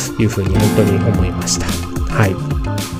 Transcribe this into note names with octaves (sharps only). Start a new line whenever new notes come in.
A#2 F3 A3 B3